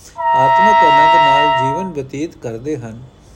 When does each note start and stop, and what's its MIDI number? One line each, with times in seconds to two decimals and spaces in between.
0.19 1.96 76
0.19 1.96 82